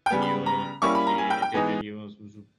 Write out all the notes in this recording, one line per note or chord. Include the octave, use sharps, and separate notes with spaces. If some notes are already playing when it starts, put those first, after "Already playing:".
G5
C#3 G3 B3 G#5
B5
A#5
G3 A#3 C#4 E4 C#6
B5
A#5
G#5
G5
G5
E3 G#3 B3 D#4 G#5